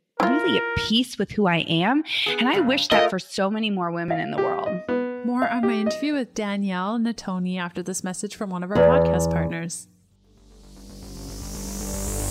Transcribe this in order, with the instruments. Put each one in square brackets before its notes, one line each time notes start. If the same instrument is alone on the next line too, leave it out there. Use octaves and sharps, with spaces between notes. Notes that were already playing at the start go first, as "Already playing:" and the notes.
[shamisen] E4 F4 [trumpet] A#4
[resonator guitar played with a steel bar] B3 G#4
G2 C#3
[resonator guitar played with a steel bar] A3 F4 A#4 [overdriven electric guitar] D#5
[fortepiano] F5
G4
D#5
B3
F5
G4
D#5
[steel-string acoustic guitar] E2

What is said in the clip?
really at peace with who I am. And I wish that for so many more women in the world. More on my interview with Danielle Natoni after this message from one of our podcast partners.